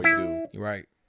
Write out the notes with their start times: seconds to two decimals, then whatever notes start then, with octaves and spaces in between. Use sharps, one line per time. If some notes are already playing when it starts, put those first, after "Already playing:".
0.04 E4